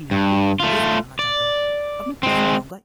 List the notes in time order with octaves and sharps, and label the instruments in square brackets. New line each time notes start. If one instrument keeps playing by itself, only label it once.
[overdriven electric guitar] G2
A3 F4
D5
G#3 C4